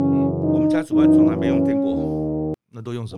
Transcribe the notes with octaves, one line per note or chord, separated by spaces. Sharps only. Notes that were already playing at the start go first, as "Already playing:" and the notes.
Already playing: F#2 C#3 E3 C#4
D#4
F#2 E3 D#4
C#4
D#2 D#3